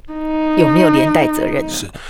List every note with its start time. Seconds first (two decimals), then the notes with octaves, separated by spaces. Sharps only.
0.13 D#4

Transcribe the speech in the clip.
有没有连带责任呢？是，